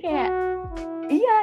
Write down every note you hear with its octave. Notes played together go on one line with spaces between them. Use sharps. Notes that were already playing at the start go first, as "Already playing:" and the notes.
F#4
E4